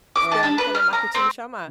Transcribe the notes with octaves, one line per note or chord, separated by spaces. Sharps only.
D6
A5
D4
B4
F6
A#5
C4